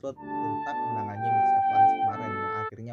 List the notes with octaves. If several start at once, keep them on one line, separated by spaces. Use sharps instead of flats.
D2 D3 G3 D4 A5
B2 A3 D4
C2 B2 G3 C4 G5
G1 F2 D3 A3 G5
B1 B2 A3 D4 A4